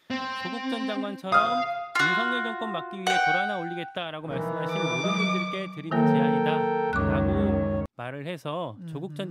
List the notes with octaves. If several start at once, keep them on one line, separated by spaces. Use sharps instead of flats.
C4
F5 D#6 F6
F4 F#4
F#5 G5
D#3 E3
D6
F#3
D#3 F#3 A#3 A4 A#4 G5
C#2 F#2 D#3 C#5 D6 F#6